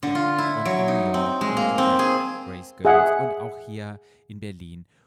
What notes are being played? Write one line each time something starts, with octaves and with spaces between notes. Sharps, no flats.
D3
F4
E4
F#3
D#4
C4
G#3
A#3
C4
G#4
G#4 E5 F#5